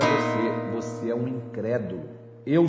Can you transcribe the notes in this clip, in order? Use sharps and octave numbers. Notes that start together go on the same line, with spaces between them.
A#2 B3 D#4 E4 D#5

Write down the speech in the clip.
a você, você é um incrédulo. Eu